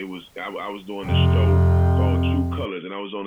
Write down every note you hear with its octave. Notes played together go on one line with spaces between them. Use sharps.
F2 C3